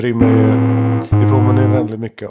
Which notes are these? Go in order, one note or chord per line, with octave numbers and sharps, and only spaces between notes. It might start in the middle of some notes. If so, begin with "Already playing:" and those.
A2 C4
G#2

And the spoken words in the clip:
rimmar ju. Vi påminner väldigt mycket